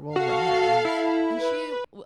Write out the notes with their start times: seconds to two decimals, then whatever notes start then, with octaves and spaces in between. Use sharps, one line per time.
0.16 F#4 A4 F5
0.85 E4
1.40 B4